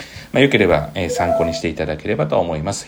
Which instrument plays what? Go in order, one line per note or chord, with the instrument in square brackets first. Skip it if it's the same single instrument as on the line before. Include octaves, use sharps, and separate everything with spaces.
[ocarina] B4
F5
E5